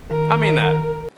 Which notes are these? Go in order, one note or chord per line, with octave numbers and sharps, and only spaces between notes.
D#3 A#4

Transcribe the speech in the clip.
I mean that.